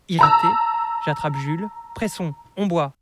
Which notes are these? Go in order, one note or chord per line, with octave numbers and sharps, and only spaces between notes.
A5 A#5 E6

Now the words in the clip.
irrités. J'attrape Jules. Pressons, on boit,